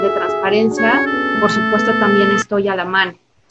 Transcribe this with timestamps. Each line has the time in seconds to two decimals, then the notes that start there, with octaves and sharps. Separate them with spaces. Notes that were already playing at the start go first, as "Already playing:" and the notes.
Already playing: F#4 A4 E5
0.08 G#4
0.29 G#4
0.51 F#4
0.71 D4
0.78 C#5
0.92 C#4
1.06 A4
1.13 B3
1.35 A3
1.56 A3
1.77 B3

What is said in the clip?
de Transparencia, por supuesto, también estoy a la mano.